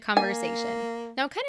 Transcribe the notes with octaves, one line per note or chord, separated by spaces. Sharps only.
A#3 G#5